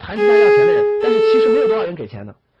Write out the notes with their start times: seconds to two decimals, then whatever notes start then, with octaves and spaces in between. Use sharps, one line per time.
0.17 G#4
1.02 A4